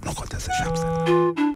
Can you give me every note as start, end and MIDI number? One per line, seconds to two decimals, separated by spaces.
0.50 0.62 78
0.64 1.29 52
1.06 1.29 65
1.37 1.49 62
1.37 1.48 64